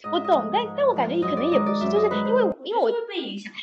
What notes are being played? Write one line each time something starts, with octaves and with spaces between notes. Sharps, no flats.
G#2 D#5
E5
D#5
F3 G#3
G#2
F3 G#3
F#2 D#5
D5
D#3 G#3 D#5
D5
F#2 E5
D#5
D#3 G#3 B4
C5